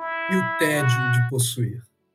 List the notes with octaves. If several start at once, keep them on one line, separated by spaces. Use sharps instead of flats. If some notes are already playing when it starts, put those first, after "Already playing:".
Already playing: E4
F#4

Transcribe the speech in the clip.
e o tédio de possuir.